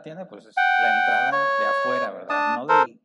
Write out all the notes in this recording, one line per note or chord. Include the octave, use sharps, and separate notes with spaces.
F#5 G5
C#5
D4 A5 D#6
A4 A#4 C5